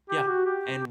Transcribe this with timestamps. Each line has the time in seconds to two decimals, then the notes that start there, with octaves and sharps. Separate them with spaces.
0.10 G4
0.28 F#4
0.46 G4